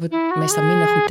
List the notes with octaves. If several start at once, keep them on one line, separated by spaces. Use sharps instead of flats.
E4
F#4
G#4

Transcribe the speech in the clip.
het meestal minder goed